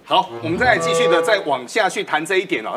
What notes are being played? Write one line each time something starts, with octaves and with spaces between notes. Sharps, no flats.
A#2
A#2
E2
C3
E3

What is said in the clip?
好，我们再继续的再往下去谈这一点哦。